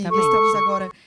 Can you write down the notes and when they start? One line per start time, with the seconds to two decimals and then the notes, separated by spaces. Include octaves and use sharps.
0.10 A4 C#6